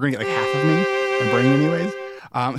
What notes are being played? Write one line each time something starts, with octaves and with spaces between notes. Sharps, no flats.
G4 C5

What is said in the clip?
going to get like half of me my brain anyways um,